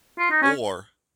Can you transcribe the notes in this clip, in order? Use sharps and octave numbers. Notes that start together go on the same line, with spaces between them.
F4
D#4
C#4